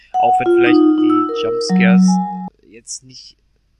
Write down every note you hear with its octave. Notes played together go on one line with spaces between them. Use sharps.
F#5
F4
D#4
D#4
E6
A#4
F#3
G#5